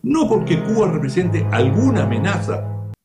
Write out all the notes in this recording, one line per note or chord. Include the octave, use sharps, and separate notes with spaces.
C3 D#3 G#3
G#2 E3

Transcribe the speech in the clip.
No porque Cuba represente alguna amenaza